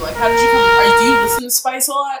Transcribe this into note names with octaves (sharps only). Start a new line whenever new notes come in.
A#4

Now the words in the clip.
Like, how did you come? Are do you listen to Spice a lot?